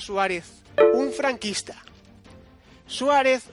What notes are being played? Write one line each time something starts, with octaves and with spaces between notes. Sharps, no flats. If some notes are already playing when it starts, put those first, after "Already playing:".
F4 A4 D5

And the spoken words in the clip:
Suárez, un franquista. Suárez,